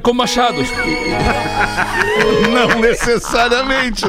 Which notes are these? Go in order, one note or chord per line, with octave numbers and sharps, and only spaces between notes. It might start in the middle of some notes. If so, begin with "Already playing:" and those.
B3 A#4 G#5 C#7
G#2 G#3 G#5
A3 A#4 C#5 D#5 C6